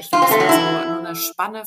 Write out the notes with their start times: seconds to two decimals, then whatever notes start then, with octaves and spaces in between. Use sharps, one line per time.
0.13 F4
0.22 C4
0.31 A3
0.40 F#3
0.49 E4